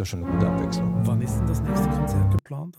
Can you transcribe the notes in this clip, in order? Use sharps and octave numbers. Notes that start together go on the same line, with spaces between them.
A1 G#2 F3 C#4
A2
C#2 A2
C2 D3 G3 A#3
G2